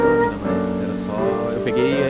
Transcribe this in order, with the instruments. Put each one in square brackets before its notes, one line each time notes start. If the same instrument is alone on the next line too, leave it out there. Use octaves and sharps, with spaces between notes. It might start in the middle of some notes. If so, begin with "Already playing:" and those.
Already playing: [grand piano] A1 G2 D3 G3 D4 [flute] A#4
[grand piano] F#2 F#3 A#3 D4 A4
[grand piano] A2 G3 D4 [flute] G4
[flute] G4
A4
A#4
[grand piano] C3 F#3 [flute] C5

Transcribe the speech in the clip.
lâmina, mas era só. Eu peguei,